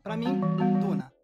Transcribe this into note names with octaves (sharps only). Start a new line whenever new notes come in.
E3
G3 B3 F#4
E3
G3 B3 F#4
E3